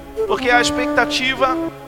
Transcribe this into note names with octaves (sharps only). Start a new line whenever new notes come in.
A4
G4
C4
D4
G4
E4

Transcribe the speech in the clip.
Porque a expectativa